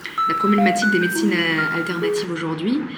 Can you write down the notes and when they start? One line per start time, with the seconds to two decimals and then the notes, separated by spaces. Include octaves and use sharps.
0.18 E6
0.40 E6
0.58 F5
0.82 F#6
1.02 G6
1.15 E4
1.39 F#7
1.58 F6
2.02 G#4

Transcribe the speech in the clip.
La problématique des médecines alternatives aujourd'hui,